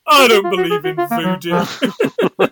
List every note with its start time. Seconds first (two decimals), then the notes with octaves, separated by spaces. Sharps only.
0.18 F#4
0.31 F#4
0.44 F4
0.57 F#4
0.71 G#4
0.84 F#4
0.98 F4
1.11 A#3
1.24 F#3
1.51 F3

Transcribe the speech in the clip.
I don't believe in voodoo."